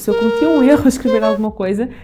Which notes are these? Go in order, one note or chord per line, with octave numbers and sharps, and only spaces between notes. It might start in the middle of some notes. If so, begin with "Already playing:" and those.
A#4
C5
C#5